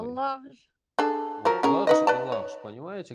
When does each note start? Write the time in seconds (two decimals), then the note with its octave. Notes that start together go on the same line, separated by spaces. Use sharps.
0.99 D4 G#4 A4
1.45 F3 F#3 A#4
1.63 C#4 G#4 A#4
1.87 D#4 B4 D#5
2.07 B4 D5 A5
2.32 C#5